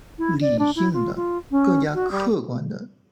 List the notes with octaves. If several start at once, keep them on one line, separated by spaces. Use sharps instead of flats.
E4
D5
D4
E4
F4
F4
C#4
F#4
G3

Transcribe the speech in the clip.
理性的、更加客观的